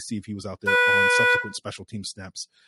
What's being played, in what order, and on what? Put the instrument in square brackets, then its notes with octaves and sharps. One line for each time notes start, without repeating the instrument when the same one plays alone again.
[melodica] B4